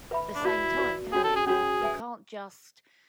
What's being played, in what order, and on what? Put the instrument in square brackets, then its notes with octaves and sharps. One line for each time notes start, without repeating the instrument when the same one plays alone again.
[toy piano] B4 E5 B5
[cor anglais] D4
[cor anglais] E4 [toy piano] F#4 B4 D5
[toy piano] F#4 B4 D5
[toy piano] C#4 F#4 C#5 [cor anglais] G#4
[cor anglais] A4
G#4
[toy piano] C#4 F#4 C#5 [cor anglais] G#4
[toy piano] B4 E5 G#5